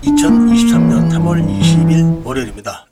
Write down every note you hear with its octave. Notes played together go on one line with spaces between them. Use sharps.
D4
A#3
A#3
E3
E3
G2
G2
E3